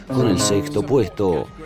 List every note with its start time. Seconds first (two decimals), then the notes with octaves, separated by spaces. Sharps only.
0.10 C3
0.20 A2
0.30 C3
0.39 G#2
0.49 D3